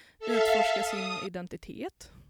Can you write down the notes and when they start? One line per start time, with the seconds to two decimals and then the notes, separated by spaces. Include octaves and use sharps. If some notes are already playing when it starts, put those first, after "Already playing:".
0.19 A4 E5 F5
0.85 D#6